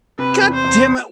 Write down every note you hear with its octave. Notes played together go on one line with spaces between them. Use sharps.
C3 B4
E2
C5
E2